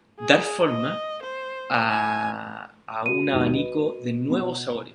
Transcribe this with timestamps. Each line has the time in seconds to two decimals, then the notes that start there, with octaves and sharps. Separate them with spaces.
0.20 G#4
0.63 D#5
1.22 C5
1.88 G#5
3.06 F#4 D#7
3.32 G#1 D#2 D#4
3.51 B4 D#5
4.30 B2 B3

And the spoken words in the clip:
dar forma a, a un abanico de nuevos sabores.